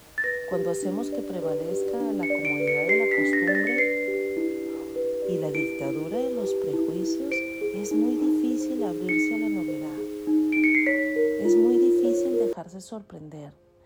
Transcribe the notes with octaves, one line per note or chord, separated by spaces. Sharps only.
A6
B4 A#6
G4
D4
D5
B4
G4
D4
C#7
D5
D7
B4
C#7
G4 C7
B6
D4
A#6
D5 A6
A#6
C#7
B4 C7
G4
E4
E4
B4
G4
E4 D7
E4
B4
G4
E4
E4
C5 D7
G#4
D#4
D#4
C5
G#4
D#4 C#7
D#4
C5
G#4
D#4
D#4 D7
C#7
C7
C#5 B6
A#4
F4
F4
C#5
A#4